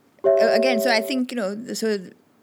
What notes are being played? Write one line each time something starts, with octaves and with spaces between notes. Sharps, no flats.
G4 C#5 E5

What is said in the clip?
uh, again, so I think you know, so